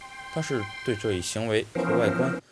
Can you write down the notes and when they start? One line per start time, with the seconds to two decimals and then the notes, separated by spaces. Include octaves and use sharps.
0.01 G5 C6
1.75 E3 F3 B3 C#4 A#4 C5